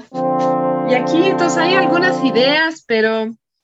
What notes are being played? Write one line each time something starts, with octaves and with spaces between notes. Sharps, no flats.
D3 F3 C4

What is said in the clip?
Y aquí, entonces, hay algunas ideas, pero...